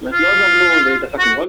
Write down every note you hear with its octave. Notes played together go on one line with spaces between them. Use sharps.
F4
F#4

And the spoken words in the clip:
אומרת, לא עזבנו והתעסקנו רק